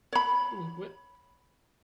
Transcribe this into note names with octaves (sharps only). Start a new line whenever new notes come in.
C#5 B5